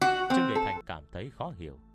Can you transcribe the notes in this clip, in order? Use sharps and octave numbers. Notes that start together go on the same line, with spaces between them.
F#4
C4
A4